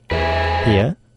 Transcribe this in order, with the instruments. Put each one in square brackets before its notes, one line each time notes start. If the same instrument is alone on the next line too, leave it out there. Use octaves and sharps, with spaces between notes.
[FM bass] E2 [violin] G#4 [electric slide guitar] B4 C5 E5